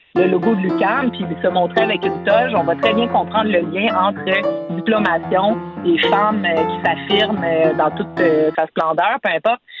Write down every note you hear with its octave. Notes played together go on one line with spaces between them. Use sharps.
D3 F4
F3 F4
F3 E4
F2
F2
F2
F3 G4
F2 G4
F2 D5
C#3
F2 C#5
F2
G2
G2
G2 E5
D3
C#5
E3 D5
E3
E2
E2
F3
G2
F3 A#4
G2
F2 A4
C#3
F2 G4
C#3
E2 F4
E2
C#3 E4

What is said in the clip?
le logo de l'UQAM, puis se montrer avec une toge, on va très bien comprendre le lien entre diplomation et femmes euh, qui s'affirment dans toute sa splendeur, peu importe.